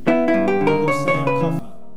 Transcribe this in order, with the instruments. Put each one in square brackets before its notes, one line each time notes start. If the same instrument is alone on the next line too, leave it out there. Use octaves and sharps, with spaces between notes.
[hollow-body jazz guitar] B3 E4
E4
G2
G4
D3
A#4
C#3 C#5
C#5
C#3
B4
E3